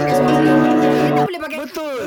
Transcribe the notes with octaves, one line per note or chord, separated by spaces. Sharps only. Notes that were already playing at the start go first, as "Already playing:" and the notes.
Already playing: D3 D4
F#3 B3
D3 D#4
F#3 B3
D3
F#3 A3
D3